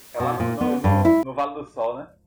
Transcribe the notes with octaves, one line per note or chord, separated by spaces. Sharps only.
B2
A#2
B3
G2
E4